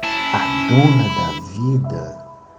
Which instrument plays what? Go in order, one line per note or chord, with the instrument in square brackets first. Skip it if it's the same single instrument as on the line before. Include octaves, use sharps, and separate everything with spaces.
[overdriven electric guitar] C#4 A5 [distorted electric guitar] E4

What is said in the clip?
a dona da vida,